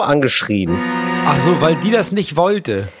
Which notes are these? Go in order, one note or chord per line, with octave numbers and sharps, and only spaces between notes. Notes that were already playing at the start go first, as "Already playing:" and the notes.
F3 F#3 B3 A#5